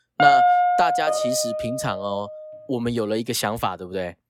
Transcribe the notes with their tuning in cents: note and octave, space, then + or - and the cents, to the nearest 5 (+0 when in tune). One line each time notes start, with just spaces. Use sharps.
F5 +40
D#5 -15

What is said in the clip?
那大家其实平常哦，我们有了一个想法，对不对？